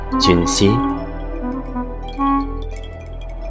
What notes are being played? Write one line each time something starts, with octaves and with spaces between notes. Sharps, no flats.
C4
C#4
C#4
C#4
B3
C4
B3
C#4